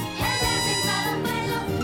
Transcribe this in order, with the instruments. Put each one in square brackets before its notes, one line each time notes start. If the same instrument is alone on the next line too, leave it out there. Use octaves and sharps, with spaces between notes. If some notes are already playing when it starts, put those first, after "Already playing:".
[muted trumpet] B5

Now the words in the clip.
e andare senza l'ombrello.